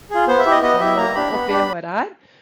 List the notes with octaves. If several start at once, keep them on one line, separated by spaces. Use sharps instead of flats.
F4 G#4
B3 C5
E5
E4 G4
D#5
B3 D#5
E4 G4 E5
A#3 A#5
D4 G4 B5
B3
D4 G4